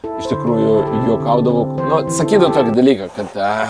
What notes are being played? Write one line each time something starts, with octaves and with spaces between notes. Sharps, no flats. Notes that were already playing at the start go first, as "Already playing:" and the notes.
E4 A4
C5
D3
A4
E4
A4
G4
A4
C4
D3
C4
E3 C5
E3
A4
E3 G4
A4